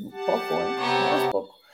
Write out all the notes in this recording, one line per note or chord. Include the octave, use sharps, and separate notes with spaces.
G4 F#5 A5
C3 B3 C#5 G5 A#5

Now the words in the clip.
poco, ¿eh? No es poco.